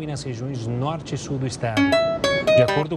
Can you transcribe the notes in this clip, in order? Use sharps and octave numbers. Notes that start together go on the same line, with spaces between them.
C#4
E5
C#5
D#5
G3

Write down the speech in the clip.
e nas regiões norte e sul do estado. De acordo